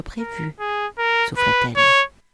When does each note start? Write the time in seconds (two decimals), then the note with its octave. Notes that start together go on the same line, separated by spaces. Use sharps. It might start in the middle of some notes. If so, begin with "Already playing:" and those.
0.19 A#4
0.59 G#4
0.98 A#4
1.37 B4
1.76 C#5